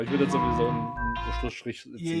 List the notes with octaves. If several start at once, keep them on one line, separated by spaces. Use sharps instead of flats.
F2 D#3 F#3
F5 B5 C#6
C#2
D3
G1 B5 G6
A1 F4